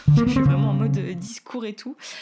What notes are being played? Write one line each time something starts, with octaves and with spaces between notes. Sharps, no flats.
D3
A#3
B3
C4
C#3